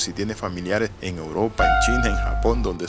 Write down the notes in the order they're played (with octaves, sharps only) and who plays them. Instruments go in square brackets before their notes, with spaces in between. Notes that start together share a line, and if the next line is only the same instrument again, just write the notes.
[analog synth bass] G#1 [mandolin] F5 F#5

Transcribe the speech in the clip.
si tiene familiares en Europa, en China, en Japón, donde